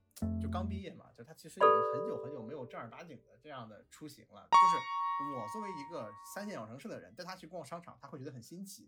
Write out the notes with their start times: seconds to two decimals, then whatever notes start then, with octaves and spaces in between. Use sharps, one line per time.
0.22 F2 A3
1.61 G4 A4 B4 D5 B5
4.53 A#5 C#6